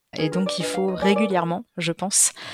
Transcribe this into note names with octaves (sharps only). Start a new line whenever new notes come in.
D4 F4 G#4 B4
A#4
D5
D4 F4 B4 D#5
F5
D#5
F#4 A#4 D5 F5 G#5
D5
B4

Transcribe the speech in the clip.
Et donc il faut régulièrement, je pense,